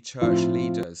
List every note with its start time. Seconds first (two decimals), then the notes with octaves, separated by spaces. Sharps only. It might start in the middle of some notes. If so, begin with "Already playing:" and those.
0.21 A2 F3 C4 E4 F4